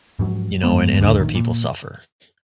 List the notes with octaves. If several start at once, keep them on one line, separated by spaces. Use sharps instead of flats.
G#2 F3 F#3 C#4
G2 G#3 B3
F1 A#1 D#2 D3
A#1 D#3
A#2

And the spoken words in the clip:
You know, and, and other people suffer